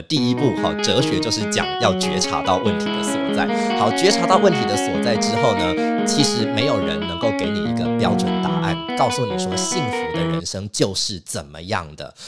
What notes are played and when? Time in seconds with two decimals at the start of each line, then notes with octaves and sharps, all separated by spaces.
0.17 B2
0.37 D#4
0.57 G#3
0.79 G#4
0.99 D#3
1.20 D#4
1.41 G#3
1.62 F#4
1.83 F#3
2.03 G#4
2.24 C#4
2.45 B4
2.66 G#3
2.86 E4
3.07 C#4
3.29 G#3
3.48 A#3
3.70 F#4
3.91 C#4
4.11 A#3
4.32 G#3
4.53 F#4
4.74 C#4
4.94 G#3
5.15 A#3
5.36 A#4
5.57 D#4
5.77 A#3
5.98 G#3
6.20 G#4
6.39 C#4
6.61 C#5
6.82 G#3
7.02 E4
7.23 C#4
7.44 G#3
7.65 A#2
7.85 A#3
8.06 F#3
8.27 E4
8.48 E3
8.68 E4
8.89 B3
9.10 B4
9.30 F#3
9.52 E4
9.72 B3
9.93 A#4
10.14 E3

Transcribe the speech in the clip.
第一步，好，哲学就是讲要觉察到问题的所在。好，觉察到问题的所在之后呢，其实没有人能够给你一个标准答案，告诉你说幸福的人生就是怎么样的。